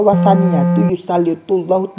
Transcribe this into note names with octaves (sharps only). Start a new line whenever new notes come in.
F3